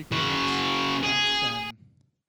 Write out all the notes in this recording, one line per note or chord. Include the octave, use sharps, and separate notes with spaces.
C#3 F#4
G#4